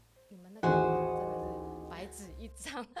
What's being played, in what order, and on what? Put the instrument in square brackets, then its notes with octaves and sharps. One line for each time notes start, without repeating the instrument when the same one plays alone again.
[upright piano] A1 D#2 [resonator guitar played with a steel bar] F#4 G#4 C5